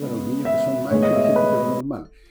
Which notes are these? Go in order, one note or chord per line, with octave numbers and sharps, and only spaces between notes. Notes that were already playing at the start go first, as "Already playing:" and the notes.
Already playing: C#3 G#3 B3
E5
A2 G#3 B3 C#5
D#5
E5
D#5
B4